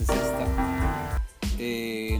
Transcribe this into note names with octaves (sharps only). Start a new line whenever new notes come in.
C3 A#4 D5
F2
F2
D3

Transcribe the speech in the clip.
es esta. Eh,